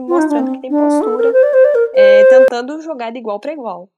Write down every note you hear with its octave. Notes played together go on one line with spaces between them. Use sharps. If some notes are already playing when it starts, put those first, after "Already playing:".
F4
D#4
D4
C4
D4
A4
A#4
C5
D5
C5
D5
A#4
C5